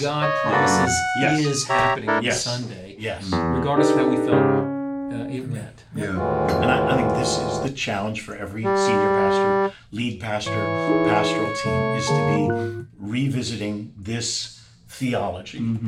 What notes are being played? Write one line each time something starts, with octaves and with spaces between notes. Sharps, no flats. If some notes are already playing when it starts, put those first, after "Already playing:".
C#5 D#5
A#3 F#4 A4 B4 D5
F#5
D#6
G4 C#5 E5 A#5
D4 E4 A4 A#4
E2
D4 D#4 G4 A4 B4
G#2 C#3 G4
C#4
D#2 A2 E3 G#3 F4 F#4
G3
G#2 E3 C#5
D#4 E4 G#4
C3 A3
D3 A#3 G#4 A5
G#2 F4 F#6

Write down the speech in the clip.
God promises Yes. is happening on Yes. Sunday, Yes. regardless of how we felt uh, it went. Yeah. yeah. And I, I think this is the challenge for every senior pastor, lead pastor, pastoral team is to be revisiting this theology